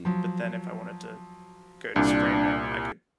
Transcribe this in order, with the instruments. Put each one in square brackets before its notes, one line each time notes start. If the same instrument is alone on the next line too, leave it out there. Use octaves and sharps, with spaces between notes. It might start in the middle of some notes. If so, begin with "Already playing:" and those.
[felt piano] F3 F#3
[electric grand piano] C2 A#2 [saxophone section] D4